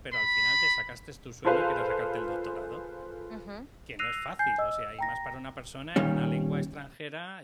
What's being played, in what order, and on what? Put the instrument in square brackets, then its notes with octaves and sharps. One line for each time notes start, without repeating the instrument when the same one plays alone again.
[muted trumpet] B5
[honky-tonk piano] F4 G#4 A4 B4 C5 F5
[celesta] E6 F#6 A#6 C7 D#7 F7
G#5 G6 C7
D#5 E6
G5 A#5 A#6
[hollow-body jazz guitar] A#2 D#3 G3 C#4